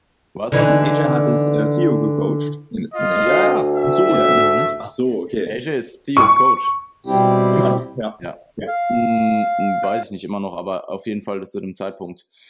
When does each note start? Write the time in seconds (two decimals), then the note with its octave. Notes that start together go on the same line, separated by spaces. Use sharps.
0.52 D3 E3 D#4
2.94 F4 D#5 F5
3.25 D2
3.77 A3 E5
6.17 C#6
7.06 B2 G3 C4 E4 G4
8.68 F5